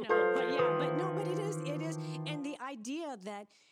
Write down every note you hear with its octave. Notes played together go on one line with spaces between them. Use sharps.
F3 A4 B4 C5 F5
D#3 E3 B4 D#6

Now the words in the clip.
know. But yeah. But no. But it is. It is. And the idea that